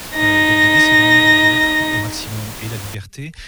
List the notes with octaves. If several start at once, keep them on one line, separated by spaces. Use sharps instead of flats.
D#4 A#6